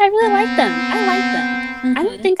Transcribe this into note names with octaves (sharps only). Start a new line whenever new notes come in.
B3 C4